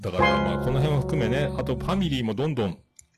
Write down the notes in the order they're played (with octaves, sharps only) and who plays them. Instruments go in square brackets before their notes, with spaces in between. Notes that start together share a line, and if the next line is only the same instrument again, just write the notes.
[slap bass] C#2 [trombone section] F#3 [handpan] G#3 F4 B4 [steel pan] C5 G#5 C6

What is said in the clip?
だから、まあ、この辺を含めね、あと、ファミリーもどんどん、